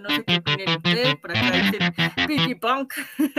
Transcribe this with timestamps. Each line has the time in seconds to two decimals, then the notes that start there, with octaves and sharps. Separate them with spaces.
0.09 D3
0.29 F3
0.47 D3
0.67 E3
0.85 F3
1.04 D3
1.35 A2
1.42 B2
1.53 F2
1.62 G2
1.81 F2
1.99 E2
2.18 F2
2.38 E3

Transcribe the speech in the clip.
No sé qué opinen ustedes. Por acá dicen Pity Punk.